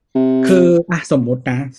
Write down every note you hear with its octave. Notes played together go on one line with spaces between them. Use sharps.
C3